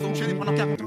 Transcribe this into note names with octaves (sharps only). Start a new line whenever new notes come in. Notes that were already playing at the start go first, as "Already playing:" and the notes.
Already playing: D3
D3